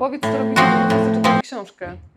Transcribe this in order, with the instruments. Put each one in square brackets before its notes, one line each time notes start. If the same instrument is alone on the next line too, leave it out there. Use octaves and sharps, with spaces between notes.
[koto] A2 [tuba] A3
[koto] F3 C4 F#4
A2
F3 C4